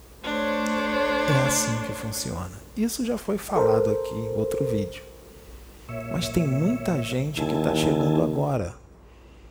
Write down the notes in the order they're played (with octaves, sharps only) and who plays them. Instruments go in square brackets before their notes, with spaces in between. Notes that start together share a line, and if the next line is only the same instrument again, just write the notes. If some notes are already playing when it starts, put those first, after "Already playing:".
[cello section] A3 C5 C#5 [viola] D4
[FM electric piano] A4 A#4 C5
[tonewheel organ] A#2 C#5 E5
[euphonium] D#2 [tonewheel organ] E4 G#5 A5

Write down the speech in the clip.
é assim que funciona. Isso já foi falado aqui em outro vídeo. Mas tem muita gente que está chegando agora.